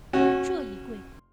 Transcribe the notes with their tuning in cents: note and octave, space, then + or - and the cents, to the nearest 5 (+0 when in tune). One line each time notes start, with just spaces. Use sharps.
C#4 -25 F#4 +0